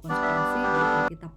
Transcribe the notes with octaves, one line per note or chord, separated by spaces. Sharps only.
G3 B3 D4 D5
E5
D5
G4
B4
A4